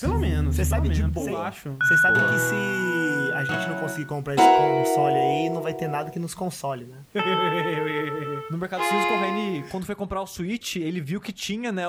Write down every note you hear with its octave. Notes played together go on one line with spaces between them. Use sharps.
D#2 D3 B3
F#6
B2 E3
F#3 C#4 E4
E4 F#4 A#4 B4 F#5
A4
F4 G#4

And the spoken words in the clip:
Pelo menos. Vocês pelo sabem de boa. Eu acho. Vocês sabem que se a gente não conseguir comprar esse console aí, não vai ter nada que nos console, né? No Mercado Cinza, o Corrêne, quando foi comprar o Switch, ele viu que tinha, né,